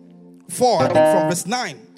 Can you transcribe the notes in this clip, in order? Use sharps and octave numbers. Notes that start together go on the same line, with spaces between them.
C3
D3
F3
D#3